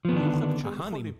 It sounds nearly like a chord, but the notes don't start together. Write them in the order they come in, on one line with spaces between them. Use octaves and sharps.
F3 B3 D#3 D4 D3